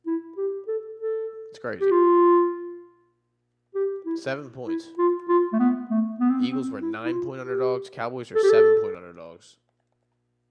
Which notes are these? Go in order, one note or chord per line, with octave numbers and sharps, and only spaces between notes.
E4
G4
A4
A4
G4
F4
G4
E4
E4
F4
F4
A3
B3
A3
B3
C4
B3
C4
E4
E4
F4
G4
A4
G4
A4